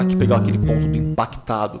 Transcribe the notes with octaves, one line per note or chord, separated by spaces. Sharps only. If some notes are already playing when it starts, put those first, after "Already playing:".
Already playing: F#3
G#2
C#2 D#3